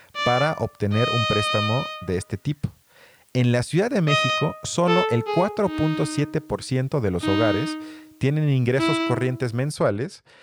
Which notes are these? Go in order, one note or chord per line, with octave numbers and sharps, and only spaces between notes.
D5
D#5
D#5
A4
G#4
D#4
D#4
E4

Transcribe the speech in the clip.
para obtener un préstamo de este tipo. En la Ciudad de México, solo el 4.7% de los hogares tienen ingresos corrientes mensuales